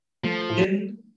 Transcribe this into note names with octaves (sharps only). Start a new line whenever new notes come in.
F3 A3
A2